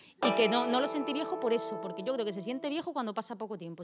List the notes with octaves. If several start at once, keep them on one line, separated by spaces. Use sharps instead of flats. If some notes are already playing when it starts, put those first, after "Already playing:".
E3 G3 A4 D5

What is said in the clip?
Y que no, no lo sentí viejo por eso, porque yo creo que se siente viejo cuando pasa poco tiempo.